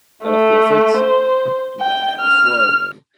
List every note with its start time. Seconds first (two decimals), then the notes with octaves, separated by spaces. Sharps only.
0.24 A3
0.97 C5
1.80 G5
2.21 F6